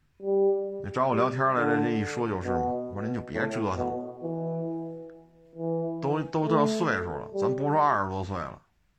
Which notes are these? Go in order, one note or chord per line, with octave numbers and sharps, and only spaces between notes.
G3
G3
D3
B2
A2
B2
E3
E3
A3
G3